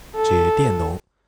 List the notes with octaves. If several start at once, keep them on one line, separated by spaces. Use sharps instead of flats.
A4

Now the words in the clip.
指佃农